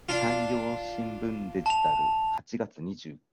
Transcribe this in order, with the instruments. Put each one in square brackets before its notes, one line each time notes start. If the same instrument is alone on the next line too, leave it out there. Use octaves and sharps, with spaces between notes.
[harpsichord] D4 F4
[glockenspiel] A5 F7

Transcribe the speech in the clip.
山陽新聞デジタル8月29